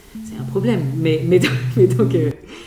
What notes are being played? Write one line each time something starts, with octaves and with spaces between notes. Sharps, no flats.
A3
C3
C3
C3
B2
B2
B2
B2
C#4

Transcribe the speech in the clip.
c'est un problème. Mais, mais, donc.